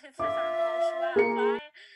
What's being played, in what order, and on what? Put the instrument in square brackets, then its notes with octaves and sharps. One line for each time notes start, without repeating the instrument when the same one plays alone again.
[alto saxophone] F4 [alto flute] E5 [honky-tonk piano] D6
[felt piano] A#3 A#4 C#7 [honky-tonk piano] G#4